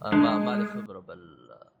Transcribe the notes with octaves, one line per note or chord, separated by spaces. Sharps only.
G#3 D4